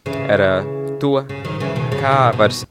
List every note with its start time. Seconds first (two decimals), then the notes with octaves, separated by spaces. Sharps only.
0.06 C#3 E3
1.29 C#3
1.45 D#3 F#3
1.60 C#3 E3
1.76 B2 D#3
1.92 C#3
2.11 B2 D#3
2.33 B2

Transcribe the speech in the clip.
ar uh, to, kā var